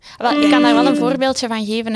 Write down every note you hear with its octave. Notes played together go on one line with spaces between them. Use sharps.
D4